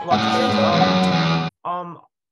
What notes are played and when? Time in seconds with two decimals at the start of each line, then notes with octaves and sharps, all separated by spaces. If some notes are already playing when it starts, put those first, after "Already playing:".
Already playing: G#5
0.11 G#2 F#5
0.18 A2
0.34 B4
0.49 G#2
0.57 C#5
0.72 E2
0.80 F#2 F#5
1.11 E2